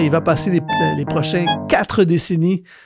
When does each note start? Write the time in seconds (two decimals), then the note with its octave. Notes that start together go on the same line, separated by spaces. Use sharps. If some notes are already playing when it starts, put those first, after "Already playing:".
Already playing: G1
0.30 D#3
0.69 G1 A5
1.07 D#3
1.46 G1 G#5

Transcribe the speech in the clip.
Il va passer les, les prochains quatre décennies